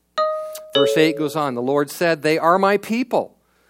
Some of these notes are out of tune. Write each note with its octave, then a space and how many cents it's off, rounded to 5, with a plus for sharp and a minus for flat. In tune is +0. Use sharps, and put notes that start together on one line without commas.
D#5 +0 D#6 +0
A4 -15 C#5 +0